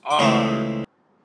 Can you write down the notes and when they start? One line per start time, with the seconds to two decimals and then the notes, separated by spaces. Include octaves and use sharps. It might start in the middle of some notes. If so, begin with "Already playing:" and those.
0.11 D6
0.19 C#2 C#3 E3 A3 C4 C#6